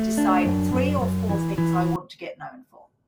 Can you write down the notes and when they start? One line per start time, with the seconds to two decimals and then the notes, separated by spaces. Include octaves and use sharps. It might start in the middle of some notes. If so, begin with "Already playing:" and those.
Already playing: A3
0.18 D4
0.45 F#2
0.74 F#2
1.02 F#2
1.29 E3
1.58 E3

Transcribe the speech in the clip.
decide three or four things I want to get known for.